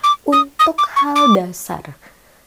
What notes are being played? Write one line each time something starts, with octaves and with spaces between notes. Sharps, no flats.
D6
D#6
D#6
D6
C#6
D6